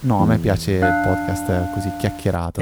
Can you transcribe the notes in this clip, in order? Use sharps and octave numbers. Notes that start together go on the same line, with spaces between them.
E2
D4 F5 F#6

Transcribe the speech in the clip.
No, a me piace il podcast così chiacchierato.